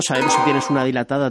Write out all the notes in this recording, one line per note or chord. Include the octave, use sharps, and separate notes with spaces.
B4
D#4
G4
C5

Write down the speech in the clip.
Sabemos que tienes una dilatada